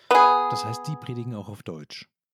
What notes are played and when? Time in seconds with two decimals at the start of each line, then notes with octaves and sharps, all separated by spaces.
0.11 B3 G#4